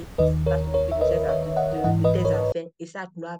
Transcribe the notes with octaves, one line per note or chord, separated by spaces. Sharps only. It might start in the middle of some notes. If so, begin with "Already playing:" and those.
D#2 D#3 B4 D#5
A#4 C#5
A#4 C#5
E5
B4 D#5
C#5 E5
D#5 F#5
G#2 E3 D#5 F#5
B4 D#5
A#4 C#5